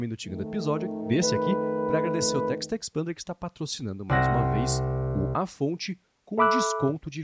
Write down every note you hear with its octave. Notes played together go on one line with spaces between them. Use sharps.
F2 D#3 A3
B4
C2 C4 F#5 A#6
A4 E5 B5 D6 E6 F#6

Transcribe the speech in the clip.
minutinho do episódio, desse aqui, para agradecer o Text Expander que está patrocinando mais uma vez o A Fonte, com um desconto de